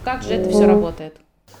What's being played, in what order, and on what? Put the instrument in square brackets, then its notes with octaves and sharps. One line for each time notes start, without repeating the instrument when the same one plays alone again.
[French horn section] G#2 F#3
G#3